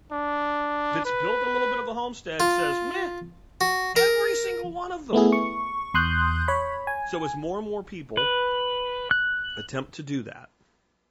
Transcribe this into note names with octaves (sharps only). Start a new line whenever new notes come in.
D4
B4
F4
F#4
A#4
A3 B3 E4 G#4
C#6
E2 C6 D#6 F#6 G6
C#5 B5
G#5
B4
F#6